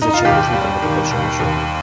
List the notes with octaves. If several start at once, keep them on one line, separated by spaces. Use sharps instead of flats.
D#4
F4
D#2 G4
G3
D#3
D#2
D#2